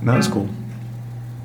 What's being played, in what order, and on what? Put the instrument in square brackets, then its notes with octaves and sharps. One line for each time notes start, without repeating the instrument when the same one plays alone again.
[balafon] E3 F#3 G#3 A3 C4 F#4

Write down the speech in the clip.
That was cool.